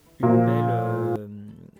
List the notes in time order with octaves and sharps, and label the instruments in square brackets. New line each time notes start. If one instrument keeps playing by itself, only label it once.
[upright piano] A#2 F3 A#3